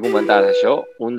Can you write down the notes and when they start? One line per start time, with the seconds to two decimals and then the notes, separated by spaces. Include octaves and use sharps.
0.04 G4
0.15 E4
0.27 B4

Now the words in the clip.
comentaves això, un